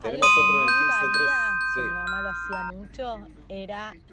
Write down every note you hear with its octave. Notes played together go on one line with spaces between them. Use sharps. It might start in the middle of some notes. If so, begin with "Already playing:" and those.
C6 D#6 D#7
G6
G6
G6
F6
A#5